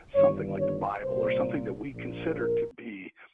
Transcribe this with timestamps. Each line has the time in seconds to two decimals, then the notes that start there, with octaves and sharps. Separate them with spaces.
0.14 G1 G2 D#3 C#5
0.59 C#5
1.03 C2 A#2 C5
1.91 A#1 A#2
2.36 A#4